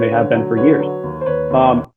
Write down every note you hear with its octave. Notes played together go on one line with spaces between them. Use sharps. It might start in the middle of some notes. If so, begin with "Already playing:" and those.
Already playing: B4 C#5
D3
F#3
D3 B4 C#5
F#3
D#2
C5
D#2 B4 C#5
D#2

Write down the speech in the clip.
they have been for years. Um,